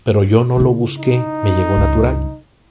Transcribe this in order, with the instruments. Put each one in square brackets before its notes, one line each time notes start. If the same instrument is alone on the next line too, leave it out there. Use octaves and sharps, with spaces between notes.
[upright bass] C#3 E4
[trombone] D#4
[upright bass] C#2 G2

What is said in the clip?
Pero yo no lo busqué, me llegó natural.